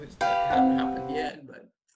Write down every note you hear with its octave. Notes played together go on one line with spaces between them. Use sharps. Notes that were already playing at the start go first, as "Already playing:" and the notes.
G4 B4 F5
C4 F#5